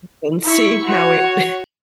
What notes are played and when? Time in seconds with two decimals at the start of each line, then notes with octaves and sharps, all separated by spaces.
0.44 E4 C#6
0.84 F#4 C#5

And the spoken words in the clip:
and see how it.